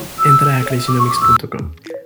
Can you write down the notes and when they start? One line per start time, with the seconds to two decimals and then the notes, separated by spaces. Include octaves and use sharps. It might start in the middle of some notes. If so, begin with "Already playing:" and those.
0.18 E6
0.88 D6
0.99 C#6
1.09 D6
1.21 E6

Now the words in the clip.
entra a crazynomics.com.